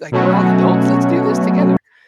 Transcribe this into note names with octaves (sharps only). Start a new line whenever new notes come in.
B2 F#3 A3 C#4 F#4